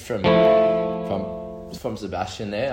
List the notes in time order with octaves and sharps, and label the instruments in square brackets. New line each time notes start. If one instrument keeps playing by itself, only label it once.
[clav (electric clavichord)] F3 A3 E4